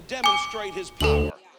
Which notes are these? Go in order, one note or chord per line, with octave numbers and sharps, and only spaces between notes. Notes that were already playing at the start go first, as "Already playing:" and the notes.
G#5 D6
D2 A4 F#7